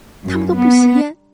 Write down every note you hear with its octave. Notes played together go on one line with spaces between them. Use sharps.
F#2
B3